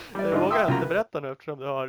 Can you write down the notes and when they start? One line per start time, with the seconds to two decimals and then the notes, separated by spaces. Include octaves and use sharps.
0.15 G3 D5
0.32 G#2 D3 D#4 F4
0.51 E5 G5 C6 D#6 E6
0.68 C2 C#3 F#3 F4 A#4 A#5
0.81 B4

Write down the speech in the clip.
Jag vågar inte berätta nu eftersom du har...